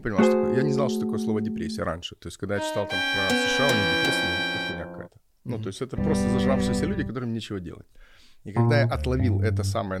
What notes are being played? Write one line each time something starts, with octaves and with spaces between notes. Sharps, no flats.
A3 F#4 G#4 C5 G#5
D#4
C#4 G5
B3
E3
F2
E1 B1 G2 G3 B3
A#2
D2
G2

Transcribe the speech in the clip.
понимал, что такое, я не знал, что такое слово депрессия раньше. То есть, когда я читал там про США, у них депрессия, ну, это хуйня какая-то. Ну, то есть, это просто зажравшиеся люди, которым нечего делать. И когда я отловил это самое